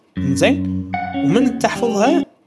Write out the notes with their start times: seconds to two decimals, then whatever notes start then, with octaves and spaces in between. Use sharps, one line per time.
0.17 F#2
0.94 F#5
1.14 C#4
1.29 D#2
1.76 G3
2.07 C#4